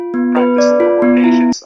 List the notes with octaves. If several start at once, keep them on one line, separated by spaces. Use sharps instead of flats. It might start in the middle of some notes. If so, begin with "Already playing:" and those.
Already playing: F4
B3
B4
D5
F4
B3
E4